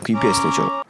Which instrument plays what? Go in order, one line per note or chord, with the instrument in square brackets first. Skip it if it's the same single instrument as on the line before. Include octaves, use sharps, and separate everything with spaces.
[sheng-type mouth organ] C#4 [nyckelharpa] A#5 D6